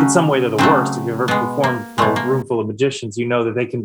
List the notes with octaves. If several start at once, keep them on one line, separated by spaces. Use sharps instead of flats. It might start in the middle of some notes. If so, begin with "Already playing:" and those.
Already playing: C#3 F#3 A3 C#4
C#3 F#3 A3 C4
B2 G#3 B3
A#3
B2 G#3 A3
A#3